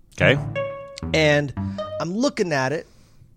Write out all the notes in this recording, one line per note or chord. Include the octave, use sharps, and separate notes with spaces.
D3
A1
C#5
E2
G2
D#5